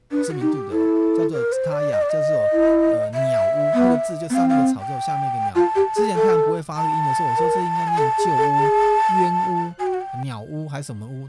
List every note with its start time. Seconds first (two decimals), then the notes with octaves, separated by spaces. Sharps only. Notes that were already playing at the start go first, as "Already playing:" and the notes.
0.11 D4 B4
0.30 F#4
0.41 D#4 G4
0.71 E4 A4
1.32 A#4
1.52 C5
1.72 D5
1.93 D#5
2.02 D5
2.09 D#5
2.52 E4
3.14 E5
3.74 B3
4.30 B3
4.34 C4 F5
4.49 F5
4.80 G5
5.55 F4 A5
5.75 G4
5.96 G#4
6.16 A4
6.76 A5
7.37 A#4
7.87 G#5
7.97 A4 A5
8.18 G#4
8.38 A4
8.59 G#4
9.79 F#4 G#5
9.86 G5
9.93 F#5
10.01 G5